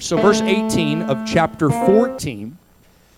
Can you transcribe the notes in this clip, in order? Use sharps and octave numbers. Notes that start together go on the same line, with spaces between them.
A3
A#3
C4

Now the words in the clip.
So, verse 18 of chapter 14.